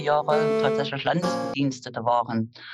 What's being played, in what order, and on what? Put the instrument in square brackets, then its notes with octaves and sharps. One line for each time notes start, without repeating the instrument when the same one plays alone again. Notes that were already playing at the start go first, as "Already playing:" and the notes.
Already playing: [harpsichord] D3 G3 B3
[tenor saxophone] A3
[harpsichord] A#2 F3 A#3 C#4